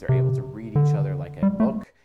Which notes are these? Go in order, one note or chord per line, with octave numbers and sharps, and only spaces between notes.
C3
D3
G3
A3